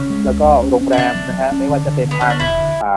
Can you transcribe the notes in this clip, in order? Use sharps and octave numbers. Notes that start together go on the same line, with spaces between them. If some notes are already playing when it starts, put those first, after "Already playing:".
Already playing: C#3 C#4
G#3
C#2
C#2
C#4
C#4
E4
C#3 D4
F#3
F#3
C#4
D3
D3
D3
B3
D3 C#4
D4
E1 E4
D3